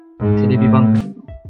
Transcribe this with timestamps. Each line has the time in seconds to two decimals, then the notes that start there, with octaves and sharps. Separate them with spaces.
0.20 G#2
0.55 A2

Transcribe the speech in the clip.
テレビ番組の企